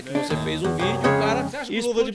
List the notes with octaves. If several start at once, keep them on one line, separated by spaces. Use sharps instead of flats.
D4
D#2
E2
C2 F#2 F#3
F2 C#3 G#3 C#5